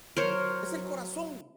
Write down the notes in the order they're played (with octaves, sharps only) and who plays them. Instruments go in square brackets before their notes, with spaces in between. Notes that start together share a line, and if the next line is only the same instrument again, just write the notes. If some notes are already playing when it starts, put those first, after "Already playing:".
[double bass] F#3 [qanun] A#4 C5 C#5